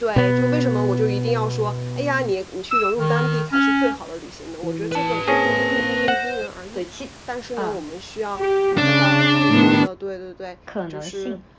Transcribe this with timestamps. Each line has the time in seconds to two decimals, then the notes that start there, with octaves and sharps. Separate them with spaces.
0.16 B2 B3
2.71 E6
2.98 D#3
3.52 C#4
4.63 E3
4.92 B4 A5
5.28 A#3 C4 C#4 G#4 A#6
6.08 C5 F#5
8.38 G4
8.78 C#3 D4
9.51 A2 D#3 B3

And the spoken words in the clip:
就为什么我就一定要说，哎呀，你你去融入当地才是最好的旅行呢？我觉得这个也不一定，就是因人而异。对但是呢，我嗯们需要看到更多的，对对对，可就是